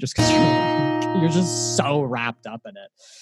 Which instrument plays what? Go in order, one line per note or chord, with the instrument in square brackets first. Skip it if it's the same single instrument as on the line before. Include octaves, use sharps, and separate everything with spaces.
[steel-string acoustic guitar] A#2 D#4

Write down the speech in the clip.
just because you're like you're just so wrapped up in it